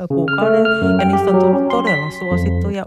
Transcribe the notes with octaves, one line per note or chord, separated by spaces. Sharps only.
C#3
F6
A3
F6
F#2
G5
G4
F#3
C#4
C6
B6
F2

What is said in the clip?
kuukauden ja niistä on tullut todella suosittuja,